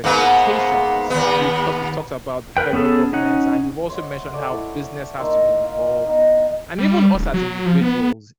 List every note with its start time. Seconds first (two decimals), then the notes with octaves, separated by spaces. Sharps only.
0.04 G#2 A#3 B3
1.10 D#2 B3
2.57 A#4 B4 G5
2.73 B3 C#4 G#4 A4
3.13 C#4 D#4 F#5
3.89 C5 C#5 E5 F#5
4.32 A4 C#5 D5 F#5
4.52 E4
5.18 A#3 D#4 C5 E5
5.61 D#5 F5
6.06 B3 D#4
6.78 G3
7.15 D1
7.34 F#3
7.66 F3
7.81 B3